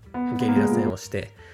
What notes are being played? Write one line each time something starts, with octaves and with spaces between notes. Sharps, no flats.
B3
B3
A#3
G#3
A#2